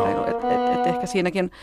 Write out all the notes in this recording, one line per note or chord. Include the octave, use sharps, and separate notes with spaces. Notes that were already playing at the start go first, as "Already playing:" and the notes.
Already playing: A#3
B3